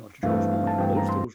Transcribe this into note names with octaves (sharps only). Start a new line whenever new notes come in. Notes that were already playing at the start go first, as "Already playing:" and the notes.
G2 E3 A3 C4 F5
F5
A5
G2 E3 A3 C4 G5
A#5
C6